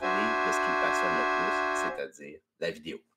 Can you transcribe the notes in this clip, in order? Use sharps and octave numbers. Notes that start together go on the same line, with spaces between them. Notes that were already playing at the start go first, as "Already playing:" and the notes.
D4 F#4 C5 E5 G#5